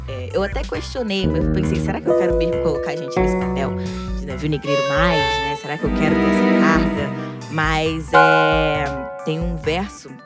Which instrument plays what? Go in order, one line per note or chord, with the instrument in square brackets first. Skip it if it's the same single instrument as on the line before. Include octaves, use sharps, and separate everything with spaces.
[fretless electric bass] D#2
[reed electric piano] F4 B4 D#5
[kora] F#3
[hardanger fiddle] C#5
A4
[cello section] F#3 G3 B3 D#4 E4 A#4
[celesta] C#5 F#5 G#5 C6 F6 F#6